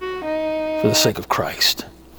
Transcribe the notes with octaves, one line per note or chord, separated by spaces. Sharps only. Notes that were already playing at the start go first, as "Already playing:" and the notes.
Already playing: F#4
D#4